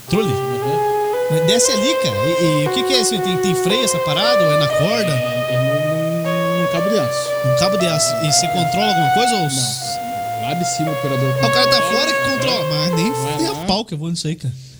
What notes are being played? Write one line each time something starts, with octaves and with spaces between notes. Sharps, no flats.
G4
G#4
B4
C5
C5
F#4
F#4
C5
D5
D#5
C#5
D5
D5
E5
F5
F#5
F5
C#5
C#5
C#5
C5
A4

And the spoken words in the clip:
Trolling. Aham. Mas desce ali, cara. E, e o que, que é isso? Tem, tem freio essa parada? Ou é na corda? É, é num, num, num cabo de aço. Num cabo de aço. É, e você controla alguma coisa? Ou... Não, lá de cima o operador Ah, controla. o cara tá fora que controla. Mas nem, nem a pau que eu vou nisso aí, cara.